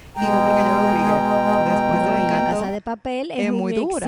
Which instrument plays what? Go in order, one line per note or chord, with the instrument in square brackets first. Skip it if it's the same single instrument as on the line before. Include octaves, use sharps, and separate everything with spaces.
[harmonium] B2 G5 A#5 [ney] G#3